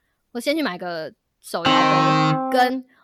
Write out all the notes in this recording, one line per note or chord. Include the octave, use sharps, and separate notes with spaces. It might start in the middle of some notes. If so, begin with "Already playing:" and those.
D#3 C4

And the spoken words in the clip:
我先去买个手摇杯跟。